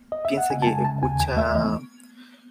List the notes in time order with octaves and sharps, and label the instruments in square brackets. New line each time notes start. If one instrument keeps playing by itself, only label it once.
[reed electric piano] D#5
E5
F#5
C#3 G#5
A5
G#3 G#5
C#3 A5
D#2 G#5
D#2 G#5
A3 E5
E3 D#5